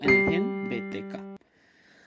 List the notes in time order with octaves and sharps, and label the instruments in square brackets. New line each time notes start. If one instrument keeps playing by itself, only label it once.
[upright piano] G3 C7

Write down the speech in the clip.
en el gen BTK,